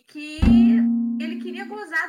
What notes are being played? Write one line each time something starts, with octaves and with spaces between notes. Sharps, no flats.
A#3 C4